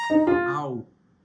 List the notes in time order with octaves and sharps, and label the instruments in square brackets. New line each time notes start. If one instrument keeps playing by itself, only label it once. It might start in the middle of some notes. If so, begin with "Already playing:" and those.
Already playing: [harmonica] A#5
[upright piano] D#4
F4